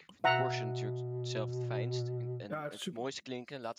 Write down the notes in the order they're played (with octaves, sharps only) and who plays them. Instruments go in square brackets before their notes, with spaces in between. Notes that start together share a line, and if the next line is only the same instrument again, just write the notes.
[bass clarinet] B2 [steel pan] E5 F#5 A#5